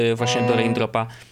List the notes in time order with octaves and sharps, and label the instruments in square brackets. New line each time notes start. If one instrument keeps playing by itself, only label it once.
[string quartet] B2 B3